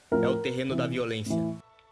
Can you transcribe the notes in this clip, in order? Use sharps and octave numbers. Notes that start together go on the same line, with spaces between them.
A2 F3 A#4
C3 E3
A2 E3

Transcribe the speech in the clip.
é o terreno da violência.